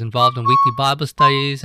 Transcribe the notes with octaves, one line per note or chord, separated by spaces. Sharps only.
D6
C#6
C6